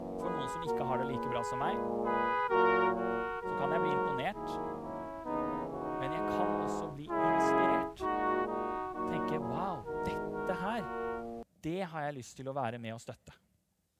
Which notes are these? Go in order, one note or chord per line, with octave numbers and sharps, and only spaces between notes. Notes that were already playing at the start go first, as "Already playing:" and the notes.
Already playing: F#2 E3 A#3
G#4 B4
A#2 A#3 F#4 A#4
G#4 B4
A#2 G#3
G#4 B4
A#2 F#3 A#3 F#4 A#4
F#4 A#4
G#2 F#3 A#3 F#4 A#4
G#2 D#3 F#3 A#3 E4 G#4
C#4 E4
D#2 C#3 E3 B3 D#4
D#4 F#4
G#2 E3 G#3
F#2 C#3 G#3 E4 G#4
A#2 G#3 D#4 F#4
D#4 F#4
A#2 F#3 A#3 D#4 F#4
E4 G#4
E2 D#3 G#3 F#4 A#4
F#4 A#4
A#2 A#3 F#4 A#4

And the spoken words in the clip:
for noen som ikke har det like bra som meg, så kan jeg bli imponert. Men jeg kan også bli inspirert. Tenke wow, dette her, det har jeg lyst til å være med og støtte.